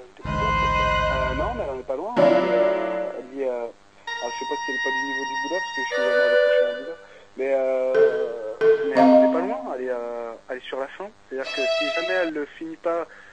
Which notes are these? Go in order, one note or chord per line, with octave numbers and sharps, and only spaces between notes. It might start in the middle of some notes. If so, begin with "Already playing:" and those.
A1 D2 G#2 C5 D#5 B5 F#6
F#3 D4 E4 F4
A#5
B4 D5
A4
A4
C4 D#5 F5 A#5
E5